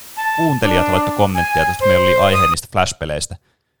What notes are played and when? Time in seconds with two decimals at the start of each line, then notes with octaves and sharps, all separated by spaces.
0.17 A5
0.61 D4
1.34 G#5
1.80 C5
2.33 D#6